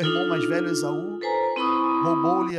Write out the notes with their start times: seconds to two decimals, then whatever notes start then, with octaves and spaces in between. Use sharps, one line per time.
0.02 D4 D#4 F4 A4
1.21 A4 B4 C5 G#5 A#5
1.56 C4 E4 B5 C#6 D#6